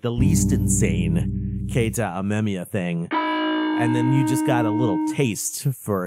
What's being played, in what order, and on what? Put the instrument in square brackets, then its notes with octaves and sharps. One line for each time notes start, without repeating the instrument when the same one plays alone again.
[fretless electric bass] B1 G2
[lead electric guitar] D#4 B5